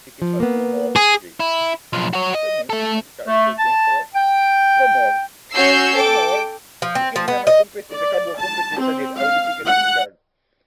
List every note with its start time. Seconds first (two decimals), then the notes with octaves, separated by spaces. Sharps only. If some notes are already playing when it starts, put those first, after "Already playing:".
0.22 F3
0.40 A#3 B3
0.96 G#4
1.40 E4
1.93 B1 F3
2.13 F#4 C#5
2.35 D#5
2.70 A3 A4
3.27 A3
3.58 A5
4.15 G5
5.53 C#4 F#4 C#5 E6 G6 C7
5.95 A4 G5 D6
6.82 F3
6.95 C4
7.16 F3
7.28 B3
7.47 D#5
7.92 D5
8.37 A5
8.80 C4
9.18 F5
9.66 F#5